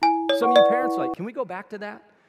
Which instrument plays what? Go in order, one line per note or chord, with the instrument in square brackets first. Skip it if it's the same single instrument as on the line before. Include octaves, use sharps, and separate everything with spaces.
[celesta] E4 [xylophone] G#5
[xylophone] C#5
[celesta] B4 F#5 C#6
[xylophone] D5
[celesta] E4